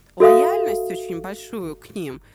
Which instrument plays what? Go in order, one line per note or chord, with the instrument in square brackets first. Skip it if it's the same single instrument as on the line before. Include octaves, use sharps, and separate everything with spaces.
[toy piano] F#4 A4 E5 F5 D#6